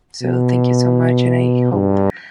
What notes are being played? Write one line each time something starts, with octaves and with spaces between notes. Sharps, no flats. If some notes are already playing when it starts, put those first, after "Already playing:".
B2
G2